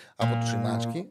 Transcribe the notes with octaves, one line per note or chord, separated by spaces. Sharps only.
A#2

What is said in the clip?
από τον Σιμάνσκι.